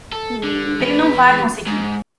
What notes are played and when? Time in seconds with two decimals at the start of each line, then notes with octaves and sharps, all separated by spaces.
0.12 A4
0.44 D3
0.80 E2 B4
1.66 G#2